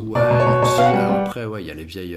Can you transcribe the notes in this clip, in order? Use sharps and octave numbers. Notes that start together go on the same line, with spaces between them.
B2 D5
B2
C#5
B2
B2 C#5
B3 F5
F#5
G3
G3